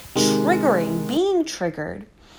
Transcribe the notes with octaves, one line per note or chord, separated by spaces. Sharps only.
C3 D#3 G#3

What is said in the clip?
triggering, being triggered,